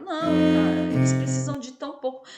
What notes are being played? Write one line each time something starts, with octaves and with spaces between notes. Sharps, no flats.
F2 D#4
C3